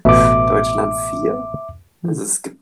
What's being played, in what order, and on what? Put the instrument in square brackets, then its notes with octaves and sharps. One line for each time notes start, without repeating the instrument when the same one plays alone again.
[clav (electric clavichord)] A1 B2 [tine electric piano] E5 D6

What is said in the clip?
Deutschland vier. Also es gibt,